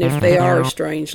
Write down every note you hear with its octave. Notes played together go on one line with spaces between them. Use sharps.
C3
D3
G#2
D3
C3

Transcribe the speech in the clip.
if they are a strange